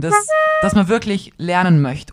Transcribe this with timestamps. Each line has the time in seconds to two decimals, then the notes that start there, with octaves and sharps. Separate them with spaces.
0.09 G#4
0.28 D#5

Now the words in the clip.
Das dass man wirklich lernen möchte.